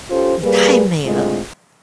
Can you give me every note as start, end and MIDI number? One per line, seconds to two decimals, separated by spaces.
0.10 0.35 61
0.10 0.35 65
0.10 0.35 67
0.10 0.35 69
0.10 0.35 72
0.42 0.83 55
0.42 0.83 58
0.42 0.83 68
0.42 0.83 70
0.42 0.83 71
1.05 1.40 45
1.05 1.40 50
1.05 1.40 56
1.05 1.40 60
1.05 1.40 65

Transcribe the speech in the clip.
：“你太美了，